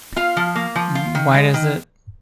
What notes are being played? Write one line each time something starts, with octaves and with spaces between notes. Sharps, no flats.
F4 F5
F3
A#3
F3
F4
D#3
G#3
D#3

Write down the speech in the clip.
Mm, why does it